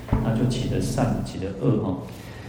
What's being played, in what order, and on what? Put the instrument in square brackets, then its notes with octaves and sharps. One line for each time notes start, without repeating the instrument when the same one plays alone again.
[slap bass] D1 C3 A3 C#4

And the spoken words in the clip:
那就起的善，起的恶哈。